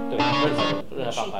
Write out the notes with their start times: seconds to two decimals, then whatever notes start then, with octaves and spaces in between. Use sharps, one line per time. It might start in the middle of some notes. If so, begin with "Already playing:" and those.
Already playing: A#3 C#4
0.18 B2 D4
0.32 C#3
0.47 D4
0.59 D#3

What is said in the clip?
对，任何的任何方法。